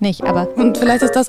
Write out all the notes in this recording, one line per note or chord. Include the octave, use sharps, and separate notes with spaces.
C4 F#4 C5 D5 B5
C5
B3 C#4 D#4 A4 A#4 C#5
A#3 D5
D6 A6 A#6
G#4 A#4 C#5 F5 F6 G6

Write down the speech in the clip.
nicht, aber. Und vielleicht ist das